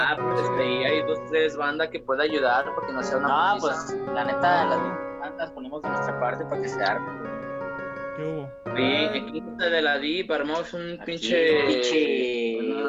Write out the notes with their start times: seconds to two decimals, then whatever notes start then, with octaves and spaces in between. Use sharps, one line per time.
0.17 B2 G#3 B3 D#5
0.31 C#5
0.44 B4
0.57 C#5
0.88 C#5
2.29 C#5
2.48 C#5
2.65 B4
2.82 A#4
3.00 C#3 G3 A#3 G#4
3.71 G#4
3.89 G4
4.07 C#4
4.25 C#4
4.42 D#4
4.60 B4
4.77 C#5
5.84 C#3 G#3 B3 A#4
6.54 G4
6.72 A#4
6.90 B4
7.07 D#5
7.25 C#5
7.42 C#5
7.61 A#4
7.79 C#5
7.96 C#5
8.66 A#2 A#3 D#5
11.49 A#2 G#3 B3 C#5